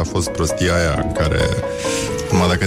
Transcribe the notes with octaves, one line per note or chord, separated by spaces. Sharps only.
A2 F3 G#3 B3 D#4
B4 C#5
C#5 D#5
D5 E5
A2 F3 G#3 B3 D#4 E5 F#5
B4 C#5
B4 C#5
B4 C#5
A1 G2 D#3 A#4 C5
A4 B4
G#4 A#4